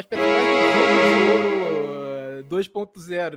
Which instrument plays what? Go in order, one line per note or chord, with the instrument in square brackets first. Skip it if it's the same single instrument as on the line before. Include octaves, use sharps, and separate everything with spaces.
[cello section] G#3 E4 G#4 A#4 C#5 F5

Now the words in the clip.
espécie quase de um ramo de ouro uh, 2.0,